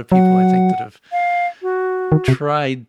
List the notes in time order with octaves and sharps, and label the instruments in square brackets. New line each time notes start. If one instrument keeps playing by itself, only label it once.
[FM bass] F#3 [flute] F#5
[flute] F5
F#4
[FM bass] D#3
C3